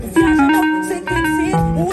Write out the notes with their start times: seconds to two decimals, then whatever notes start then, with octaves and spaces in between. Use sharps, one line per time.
0.16 E4
0.27 D#4
0.39 C#4
0.49 D#4
0.62 D#4
1.07 D#4
1.16 E4
1.24 D#4
1.53 E3